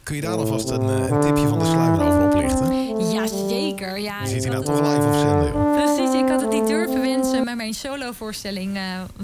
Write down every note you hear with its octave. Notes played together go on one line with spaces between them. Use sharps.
A2
C3
D3
E3
D4
C4
A3
G3
C3
D3
D4
C4
A3
C4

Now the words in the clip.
Kun je daar alvast een, eh, een tipje van de sluier over oplichten? Jazeker. Ja, Je zit hier nou het- toch live op zender, joh. Precies, ik had het niet durven wensen, maar mijn solovoorstelling eh